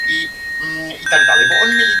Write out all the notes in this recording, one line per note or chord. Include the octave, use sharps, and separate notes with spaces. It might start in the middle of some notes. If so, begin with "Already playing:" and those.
Already playing: A#6
G6
G#6
G#6
A#6
A#6